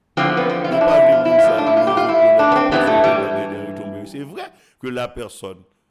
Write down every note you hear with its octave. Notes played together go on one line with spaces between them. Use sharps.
E2 D3 F3 C4
B3
C4
F4
E4
D4
E4
F4
E4
F4
A2 G3
D4
E4
F4
G4
F4
E4
D4
B3
C4
G2 E3 G3 B3
A3
G3